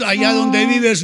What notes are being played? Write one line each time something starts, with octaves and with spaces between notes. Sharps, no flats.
C4